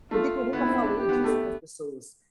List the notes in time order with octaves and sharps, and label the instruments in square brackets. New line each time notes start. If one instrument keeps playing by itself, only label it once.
[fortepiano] A3 [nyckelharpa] F4
[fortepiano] B3 [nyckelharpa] E4
[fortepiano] C4
D4
[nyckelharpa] G4
[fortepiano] B3
A3